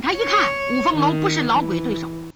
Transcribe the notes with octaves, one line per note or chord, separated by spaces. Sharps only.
C#5
D#3
E3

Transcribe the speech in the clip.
他一看五凤楼不是老鬼对手，